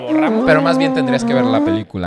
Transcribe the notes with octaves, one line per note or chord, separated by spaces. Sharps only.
D#4
A3
C4
C#4
C4
C#4
C4
B3
A#3
B3
C4
D4
E4